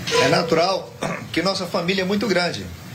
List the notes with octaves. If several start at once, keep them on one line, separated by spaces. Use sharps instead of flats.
A#4 B4